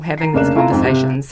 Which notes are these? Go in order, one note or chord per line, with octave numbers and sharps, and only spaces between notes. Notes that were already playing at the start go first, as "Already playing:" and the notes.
A#5 C7
F1 C#3 A#3 D4 F#6 E7
E4 F4 A4 F5 A5 A#5
F2 G#2
C3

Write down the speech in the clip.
having these conversations